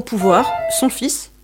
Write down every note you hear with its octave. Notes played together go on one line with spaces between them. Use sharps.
F5
B4
A5
F5
E5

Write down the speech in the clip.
pouvoir son fils,